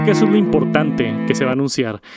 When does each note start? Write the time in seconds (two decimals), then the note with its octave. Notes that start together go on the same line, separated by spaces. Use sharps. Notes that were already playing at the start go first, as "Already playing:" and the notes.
Already playing: D#3 A3
0.13 F4
0.46 E3 A3
0.77 C4
1.09 A3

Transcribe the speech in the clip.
que eso es lo importante que se va a anunciar.